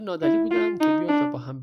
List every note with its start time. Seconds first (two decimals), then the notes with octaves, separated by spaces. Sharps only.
0.23 E4
0.51 F4
0.80 D#4
1.09 D4